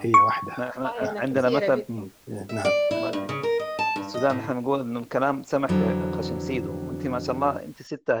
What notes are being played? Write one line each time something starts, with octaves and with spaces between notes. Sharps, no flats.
C#6
E5
D5
E4
G2
C#3
A#4
D#5
A5
G2
D#5
A2
F2 D3 E3 F#3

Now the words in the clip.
هي وحدها. عندنا مثل نعم. في السودان نحن بنقول إنه الكلام سمح في خشم سيده وأنت ما شاء الله أنت ستة